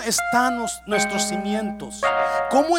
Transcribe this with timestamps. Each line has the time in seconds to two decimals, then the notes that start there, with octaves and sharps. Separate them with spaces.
0.18 F5
0.92 G#3 G5 C#7
2.03 C#5 D#5 F5 F#5 A#5